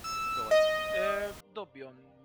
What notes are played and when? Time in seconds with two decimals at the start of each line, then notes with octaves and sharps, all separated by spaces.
0.04 E6
0.51 D#5